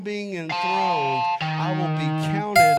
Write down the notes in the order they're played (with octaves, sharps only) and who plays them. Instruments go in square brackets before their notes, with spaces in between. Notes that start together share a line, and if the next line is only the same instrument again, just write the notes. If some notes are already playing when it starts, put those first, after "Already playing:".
[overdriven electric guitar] F5 A5
D#3
[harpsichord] F5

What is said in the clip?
being enthroned, I will be counted